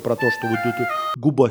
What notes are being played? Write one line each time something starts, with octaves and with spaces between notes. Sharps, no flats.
A5
G5
F5
F5
D#5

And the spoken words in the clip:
про то, что вот это губа